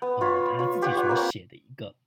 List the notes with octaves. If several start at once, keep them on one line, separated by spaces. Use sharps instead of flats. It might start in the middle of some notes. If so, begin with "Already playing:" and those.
B3
F4 C#5 B5
F4 C#5
G4 C#5 F#5
F4 C#5 F#5
A#3 C4 B5